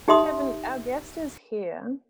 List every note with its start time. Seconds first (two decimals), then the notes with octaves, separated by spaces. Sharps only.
0.08 D#4 G4 E5 C6 D#6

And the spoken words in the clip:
Kevin, our guest is here.